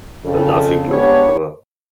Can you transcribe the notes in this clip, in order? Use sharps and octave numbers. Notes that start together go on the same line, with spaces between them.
F2 C#3 A4
G#2 B3 D4 G4 C#5